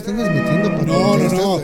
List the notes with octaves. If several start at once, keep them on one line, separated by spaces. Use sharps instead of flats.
E3 G3 A#3 D#5
D3 G3 A#3 C#5